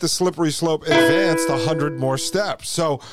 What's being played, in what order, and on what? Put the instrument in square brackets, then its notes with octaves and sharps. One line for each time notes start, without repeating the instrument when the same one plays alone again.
[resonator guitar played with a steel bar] E4 B4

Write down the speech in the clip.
the slippery slope advanced 100 more steps? So